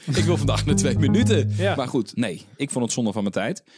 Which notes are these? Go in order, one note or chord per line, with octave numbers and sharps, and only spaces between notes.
G#2
G#1
G#1 G3
G#2
G#3
G#2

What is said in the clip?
ik wil vandaag naar twee minuten. Maar goed, nee, ik vond het zonde van mijn tijd.